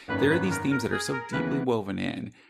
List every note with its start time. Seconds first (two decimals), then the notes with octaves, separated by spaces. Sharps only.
0.08 G#1 F#2 D#3 A#3 C#4 B4
0.30 B4
0.51 A#4
0.71 A#4
0.91 G#4
1.12 A#4
1.32 D#2 C#3 E3 B3 B4